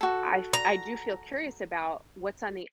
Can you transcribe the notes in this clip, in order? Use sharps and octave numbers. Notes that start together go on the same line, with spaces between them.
F#4 A4
A#5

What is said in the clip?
I, I do feel curious about what's on the